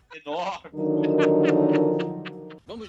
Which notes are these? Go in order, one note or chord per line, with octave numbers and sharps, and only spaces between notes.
D3 D#3 F3 F#3 D#4 A#4